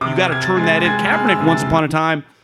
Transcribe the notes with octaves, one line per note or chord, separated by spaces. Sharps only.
C3 D6
F6
C3 G#6
A6
G#3
A6
A6
G#3 G#6
F6
G#3
E6
C3
A6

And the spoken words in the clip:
you gotta turn that in. Kaepernick, once upon a time,